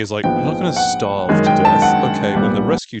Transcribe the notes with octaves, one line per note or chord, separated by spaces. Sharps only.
A#1 G#2 F3 G#3 B3 G5
F#5
F#2 D#3 G#3
G5
A5
F#5
A#1 A#2 G3 B3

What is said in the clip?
is like, We're not going to starve to death. Okay, when the rescue